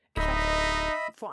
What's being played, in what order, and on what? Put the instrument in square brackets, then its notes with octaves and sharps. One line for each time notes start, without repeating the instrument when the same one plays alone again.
[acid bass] D1 [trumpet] D#4 [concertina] D#5 E5 B5